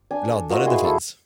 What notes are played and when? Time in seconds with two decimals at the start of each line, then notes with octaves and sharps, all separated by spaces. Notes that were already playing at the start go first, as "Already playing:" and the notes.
0.11 D4 G#5
0.30 A4
0.50 A#3 D#4 F4 F#4
0.66 E4 G#4 G#5 C6
0.84 E4 A4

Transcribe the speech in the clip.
laddare det fanns.